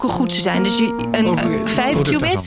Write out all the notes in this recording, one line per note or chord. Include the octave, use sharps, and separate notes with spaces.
F3
A#3
A#2
A3
F3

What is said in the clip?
hoe goed ze zijn. Dus je, een, Ook, uh, vijf qubits daarvan.